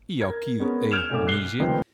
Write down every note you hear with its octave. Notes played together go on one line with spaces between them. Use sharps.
A#4 G#6
G#3 B3 C#4 G#4 A#4
F6 G6 G#6 D7 E7 F7
E1 B1 G#2 A3 D6
F#6 C7 G7
F1 C#2 D#3 F3 B4 G5